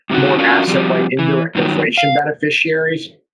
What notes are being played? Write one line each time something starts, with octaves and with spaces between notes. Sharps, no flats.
G2 C3 D#3 F#4
C#4 D4 F4 F#4 A#4
F3 G3 C4
E3
G2 D#3 F#3
F5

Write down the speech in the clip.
more asset light indirect inflation beneficiaries,